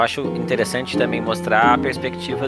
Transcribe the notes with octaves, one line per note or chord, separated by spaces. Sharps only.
D#3 F3 B3 F4 G#4
G#3
F#3
D3 F3 G#3 D#4 F#4
F3
F2 D3 D#3 G#3
F3
B2 G#4